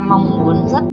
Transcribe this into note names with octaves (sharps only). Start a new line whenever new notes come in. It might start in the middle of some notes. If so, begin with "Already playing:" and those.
Already playing: E2
E3 G3 C4
A2
E3 A#3 E4 G4
G1
F3